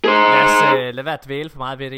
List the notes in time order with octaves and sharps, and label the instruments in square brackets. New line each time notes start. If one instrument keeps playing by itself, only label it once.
[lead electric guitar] G#4 C5